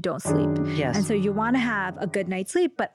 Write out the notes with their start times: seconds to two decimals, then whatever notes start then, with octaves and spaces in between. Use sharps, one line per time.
0.25 F#2 D#3 D4 G#4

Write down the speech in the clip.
don't sleep. Yes. And so you want to have a good night's sleep, but